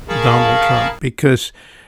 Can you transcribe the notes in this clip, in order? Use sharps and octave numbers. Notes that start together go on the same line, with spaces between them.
G#4 A#4 F5 A5 B5 C#6